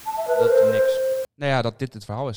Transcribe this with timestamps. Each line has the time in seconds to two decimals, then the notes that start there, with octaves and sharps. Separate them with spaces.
0.06 A5
0.17 E5
0.28 B4
0.38 A#4
0.49 C5